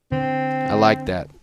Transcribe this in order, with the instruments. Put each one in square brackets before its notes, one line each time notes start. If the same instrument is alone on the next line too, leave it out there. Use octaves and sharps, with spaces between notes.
[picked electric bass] D3 [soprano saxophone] C4